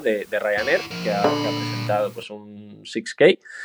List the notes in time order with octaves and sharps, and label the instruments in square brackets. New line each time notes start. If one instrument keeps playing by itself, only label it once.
[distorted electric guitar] E4 F#5
F3 A#4
[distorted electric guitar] A#2 B5 [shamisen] D3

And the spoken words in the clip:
De, Ryanair, que ha, presentado pues un 6K